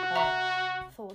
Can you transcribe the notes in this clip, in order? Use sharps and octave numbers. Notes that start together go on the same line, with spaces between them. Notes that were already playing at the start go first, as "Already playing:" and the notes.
Already playing: F#4
E5 A#5 C#6 F#6